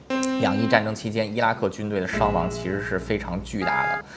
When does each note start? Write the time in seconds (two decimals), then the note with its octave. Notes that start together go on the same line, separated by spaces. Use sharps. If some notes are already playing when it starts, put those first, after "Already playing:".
0.10 C4
2.13 A#1 G#3 E5 E6
3.61 G#4 F5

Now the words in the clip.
两伊战争期间，伊拉克军队的伤亡其实是非常巨大的。